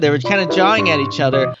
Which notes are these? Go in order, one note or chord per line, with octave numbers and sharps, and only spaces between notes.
B2
F4 D5 B5
D#4 E4 F#4 G4 B4 E5
G#2 D4 G4 C6 C#6
C3
B2 E3 F#4 D#5 D6 D#6